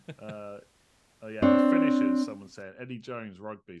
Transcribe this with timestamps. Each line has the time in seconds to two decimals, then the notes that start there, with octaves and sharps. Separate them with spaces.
1.42 C4 D4 C#5